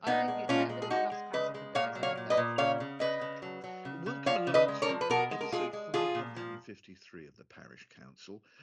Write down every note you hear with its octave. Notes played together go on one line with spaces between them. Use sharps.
A#2 B3 D#4
G#3
A#2 C#4 F4
G#3
G#4
G#3 D#4 F#4
G#3
C#3 B4 D#5
G#3
A#2 C#5 F5
F#3
C#5 F5
A#2
B4 D#5
A#2
C#3 C#5 F5
C#3
C#3 B4 D#5
C#3
F#3
F#3
C#3
C#3
F3 C#5 F5
C#3
B4 D#5
G#3
A#4 C#5
F3
B4
B2 F#4 A#4
G#3
A#4
G#3 F4 G#4
G#3
F3 F4 G#4
A#2
F3